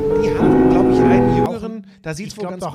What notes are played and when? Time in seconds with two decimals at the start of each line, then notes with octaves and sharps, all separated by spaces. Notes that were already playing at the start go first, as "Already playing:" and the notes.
Already playing: G2 D3 A4
0.10 A#4
0.39 E2 C3 D#3 F#4
0.60 F#4
0.80 F#4
0.93 G#4
0.99 E2 B2 G4
1.28 G#4